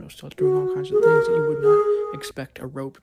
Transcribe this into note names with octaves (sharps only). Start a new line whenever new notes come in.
F#4
G#4
A#4
G#4